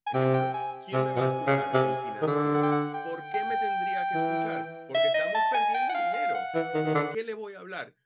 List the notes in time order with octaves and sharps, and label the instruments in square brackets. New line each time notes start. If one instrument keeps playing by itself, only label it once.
[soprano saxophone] G#5
[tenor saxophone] C3 [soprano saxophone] G5
[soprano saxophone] G5
G#5
[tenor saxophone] C3 [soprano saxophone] G#5
[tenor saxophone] B2
C3
C#3
C3
D#3
D3
[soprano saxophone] F#5
G5
F#5
G5
G5
[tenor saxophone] E3
[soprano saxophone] E5
D#5
A5
G#5
G5
F#5
F5
F5
F#5
[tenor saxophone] E3
D#3
D#3
D3